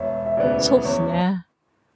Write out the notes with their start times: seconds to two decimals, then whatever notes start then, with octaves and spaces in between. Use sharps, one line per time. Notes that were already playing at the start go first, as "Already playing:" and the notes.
Already playing: E1 C#5 E5
0.26 E5
0.37 D2 C#3 E3 B3 D5
0.85 E2 C#5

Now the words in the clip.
そうっすね。